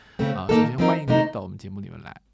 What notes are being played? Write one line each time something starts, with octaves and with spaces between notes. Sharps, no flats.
C#3 A3 C4
D#3 A#3 D#4 A4
F3 C4 D#4 A#4
C3 D#3 A3 D#4